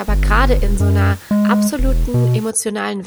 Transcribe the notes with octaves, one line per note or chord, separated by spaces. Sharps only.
G1
D#1
F#2
G#3
E1
B2